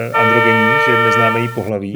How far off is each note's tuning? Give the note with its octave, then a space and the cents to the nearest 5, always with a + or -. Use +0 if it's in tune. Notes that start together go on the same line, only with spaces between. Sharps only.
A#4 -45 D5 +30